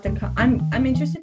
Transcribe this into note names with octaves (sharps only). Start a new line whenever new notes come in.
C#2 G2 G3 A3
B1
F1 D2 G#2 D4
D#3
D1 D4
E3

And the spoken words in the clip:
to come i'm i'm interested